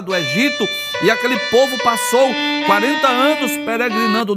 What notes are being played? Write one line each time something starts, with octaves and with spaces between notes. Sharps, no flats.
D5
B4
D5
B4
D4
D#4
D4
F#4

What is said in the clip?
do Egito, e aquele povo passou 40 anos peregrinando